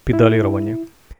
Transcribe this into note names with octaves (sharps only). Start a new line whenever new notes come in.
E4